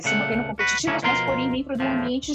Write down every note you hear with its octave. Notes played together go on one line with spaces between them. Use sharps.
A#2 C#3 A3 F#5
F#4 B4
D2 C#3 F#3 A3 A#3 C#4
B2 F3 F4 A#4 F#5 C6
E2 A2 F3